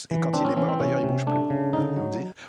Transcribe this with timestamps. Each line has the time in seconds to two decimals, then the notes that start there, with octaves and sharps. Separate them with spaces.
0.11 E3
0.33 C4 D4
0.45 C#4
0.57 E3 C#4
0.69 C4
0.80 C3 C#4
1.04 C3
1.27 A3 D4
1.50 C#3
1.73 D3 D#4
1.96 F#3